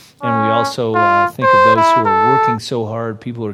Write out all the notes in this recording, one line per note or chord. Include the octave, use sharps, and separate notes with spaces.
C#4
F4
C5
E4
A4